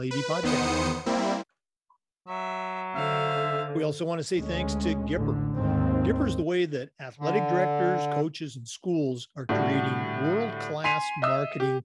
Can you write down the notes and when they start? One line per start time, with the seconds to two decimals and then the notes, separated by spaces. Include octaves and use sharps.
0.11 B4
0.43 E2 D#3 B3 C5 D#6 C#7
1.06 G3 A#3 C4 E4
2.28 F#3 E5
2.95 D3 C5 E5 F5
4.36 D2 G#3 C#4
5.16 A1 D3
5.55 D#2 G#2 D#3 C4
7.19 D3
9.49 A2 D3 G3 F#4
10.84 G#5 C6 B6 C7 D#7 F7
11.22 D#5 E5 D#6 E6
11.60 G4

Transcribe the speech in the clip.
AD Podcast. We also want to say thanks to Gipper. Gipper is the way that athletic directors, coaches, and schools are creating world class marketing